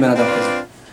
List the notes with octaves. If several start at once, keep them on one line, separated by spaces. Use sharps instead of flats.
C4 D4 F4 B4 D5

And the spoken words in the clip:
בן אדם כזה.